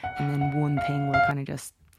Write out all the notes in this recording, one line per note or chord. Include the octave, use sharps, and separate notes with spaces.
F#5
F#5
F5
F5